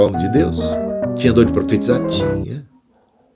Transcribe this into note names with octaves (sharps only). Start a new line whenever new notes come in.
B2 F#5
E2
A#3 D#5
E5
G3
D#5
B2 D5
E2
C#4
G#3
E3 C#5
C5
G2
B4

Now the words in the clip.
homem de Deus? Tinha dom de profetizar? Tinha.